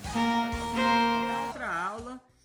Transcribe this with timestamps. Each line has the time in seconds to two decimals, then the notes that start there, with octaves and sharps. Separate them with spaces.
0.13 A#3 A#4
0.72 A#3 A#4 C5